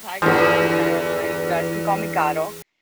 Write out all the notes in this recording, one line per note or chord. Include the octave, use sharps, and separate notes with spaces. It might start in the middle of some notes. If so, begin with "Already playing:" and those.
G1 E2 F3